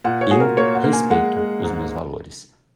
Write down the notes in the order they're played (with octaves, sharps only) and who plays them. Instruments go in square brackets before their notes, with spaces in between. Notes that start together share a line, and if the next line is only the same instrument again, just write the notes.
[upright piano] A#2 [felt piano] F#5
[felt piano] C#5
[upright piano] F#4 [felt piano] G#4
[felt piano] A#4
[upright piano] A#3 [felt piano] C#5
[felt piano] F#5
[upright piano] A#3
[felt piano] G#5
[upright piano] G#3 [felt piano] F#5
[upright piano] G#3
G#2